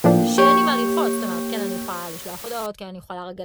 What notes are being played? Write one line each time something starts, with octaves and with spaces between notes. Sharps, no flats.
A2 F3 A#3 D4 G5
G4 C#5